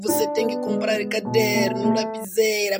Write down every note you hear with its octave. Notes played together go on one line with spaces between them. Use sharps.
D4
B3
G#3
G#3
B2
A3
A3